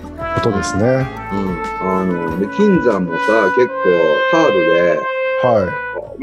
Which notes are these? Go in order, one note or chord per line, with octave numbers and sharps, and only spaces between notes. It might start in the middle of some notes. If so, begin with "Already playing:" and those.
E4
F4
G4
A4
A4
B4
B4
B4
C5
C5
B4